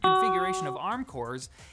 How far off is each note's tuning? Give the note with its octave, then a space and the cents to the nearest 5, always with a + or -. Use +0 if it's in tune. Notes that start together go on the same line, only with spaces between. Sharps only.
F#4 +30